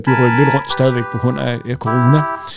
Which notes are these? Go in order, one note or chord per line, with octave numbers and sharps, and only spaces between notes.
A#4 G#5 A5 B5
G4 B4
E4 G4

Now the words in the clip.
blevet rykket lidt rundt stadigvæk på grund af corona,